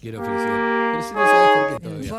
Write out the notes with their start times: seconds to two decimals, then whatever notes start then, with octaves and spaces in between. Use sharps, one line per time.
0.18 A#3 G4
1.16 D#4 G#4 C#5